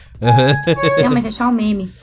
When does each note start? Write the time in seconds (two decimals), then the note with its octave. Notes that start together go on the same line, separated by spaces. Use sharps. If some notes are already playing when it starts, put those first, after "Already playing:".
0.25 G#5
0.76 C#5